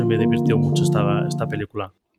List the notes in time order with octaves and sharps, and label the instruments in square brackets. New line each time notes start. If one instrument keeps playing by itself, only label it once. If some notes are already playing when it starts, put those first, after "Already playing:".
Already playing: [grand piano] D3 F3 F4
A#3
D3
F3
F4